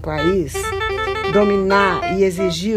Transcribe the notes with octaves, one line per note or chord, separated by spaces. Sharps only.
A4
G4
A4
G4
A4
G4
A4
G4
A4
G4
A4
G4
A#4
A4
G4
F4
E4